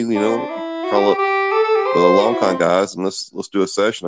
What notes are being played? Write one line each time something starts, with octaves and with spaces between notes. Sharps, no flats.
D4
C4
D4
E4
F#4
G4
G4
G4
A4
A4
G4
C5
F#4
E4
C4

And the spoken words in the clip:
you know, call up the long con guys and let's let's do a session.